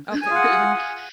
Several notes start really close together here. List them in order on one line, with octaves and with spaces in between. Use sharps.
G#5 G#4 F4 F#5